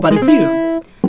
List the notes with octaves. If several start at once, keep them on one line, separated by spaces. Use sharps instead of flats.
G#3
G#4
C4
E4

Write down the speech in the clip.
parecido.